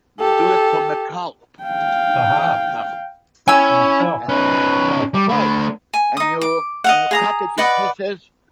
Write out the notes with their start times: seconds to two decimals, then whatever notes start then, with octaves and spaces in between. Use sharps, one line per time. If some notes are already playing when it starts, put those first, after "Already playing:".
0.20 G4 A4
1.63 F5 G5
3.48 C#4 E4 G#5 E6
4.29 C#4 D#4 B4
5.14 G3 D6
5.29 A3 D4 B5
5.94 G#5
6.17 D#4 D#6
6.41 D6
6.84 D#5 F5 F#5
7.11 G#4 A#5 D#6
7.58 B4 D5 D#5 F#5